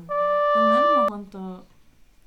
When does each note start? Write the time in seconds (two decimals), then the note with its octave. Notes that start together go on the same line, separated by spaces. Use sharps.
0.11 D5